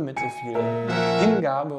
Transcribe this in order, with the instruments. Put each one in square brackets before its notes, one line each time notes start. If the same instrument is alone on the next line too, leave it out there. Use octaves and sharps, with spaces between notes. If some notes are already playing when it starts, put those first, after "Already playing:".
[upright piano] G#5 C#7
[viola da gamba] A#2 [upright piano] A#4 E5
[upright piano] F3 [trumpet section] C#4 E5 [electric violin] A#4 F#5